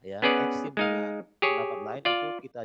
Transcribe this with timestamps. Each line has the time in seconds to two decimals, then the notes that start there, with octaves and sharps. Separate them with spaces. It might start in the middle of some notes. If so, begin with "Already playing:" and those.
0.22 B3 C#4 G#4 B4 D5 F#5
0.77 G#3 D#4 F5
1.42 G4 G#4 C#5
2.05 F4 D5 F5